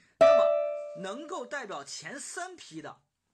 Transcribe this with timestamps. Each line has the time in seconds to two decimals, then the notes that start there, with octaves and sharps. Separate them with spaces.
0.21 D5 E5